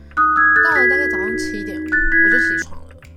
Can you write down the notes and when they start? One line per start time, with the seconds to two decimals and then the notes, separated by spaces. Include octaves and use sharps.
0.17 D#4 D#6 F#6
0.36 D#4 E6 G#6
0.56 A4 F#6 A6
0.75 F#4 G#6 B6
0.96 D#4
1.14 F#4
1.34 D#4
1.54 D#4
1.73 D#4
1.92 E4 F#6 A6
2.12 E4 G#6 B6
2.31 E4 F#6 A6